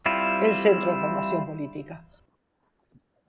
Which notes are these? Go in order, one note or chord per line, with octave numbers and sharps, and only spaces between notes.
G3 C4 E4 F4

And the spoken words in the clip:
el Centro de Formación Política.